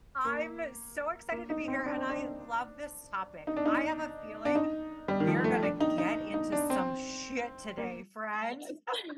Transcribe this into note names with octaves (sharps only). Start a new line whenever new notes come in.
A#3
A#3
D#4
C4
D4
C4
D4
D#4
D4
D#4
D4
D#4
G3
D#3
F3
A3
D4
D#4
D#4
D#4
D4
C4
A#3